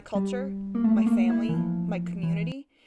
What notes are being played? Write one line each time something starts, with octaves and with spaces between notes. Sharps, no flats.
G3
A#3
A3
A#3
E4
E3
F3
E3